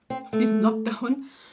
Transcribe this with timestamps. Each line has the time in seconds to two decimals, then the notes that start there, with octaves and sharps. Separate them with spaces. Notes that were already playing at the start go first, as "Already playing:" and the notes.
0.10 C4
0.33 A3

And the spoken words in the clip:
auf diesen Lockdown